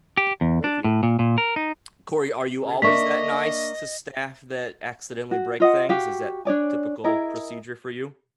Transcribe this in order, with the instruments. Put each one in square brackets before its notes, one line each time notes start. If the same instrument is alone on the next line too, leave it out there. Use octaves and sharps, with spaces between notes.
[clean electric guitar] G4
E2
D4
A2
A#2
A#2
A#4
D#4
[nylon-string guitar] A#3 D4 E5 [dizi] D#5 [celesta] C#6 B6
[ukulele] F#4
F4 D#5 F#5
F#4 G4 F5
D4 C#5 D5 G#5
E4 G#4 A#4 D#5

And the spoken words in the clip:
Thank you. Corey, are you Corey, always like- that nice to staff that accidentally break things? Is that typical procedure for you?